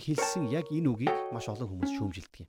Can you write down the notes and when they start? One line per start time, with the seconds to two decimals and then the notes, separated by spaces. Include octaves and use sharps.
0.18 A#4 C#5 D5 G5 A5
1.07 F#4 A4 C#5 D#5 F#5 G5
1.83 C#4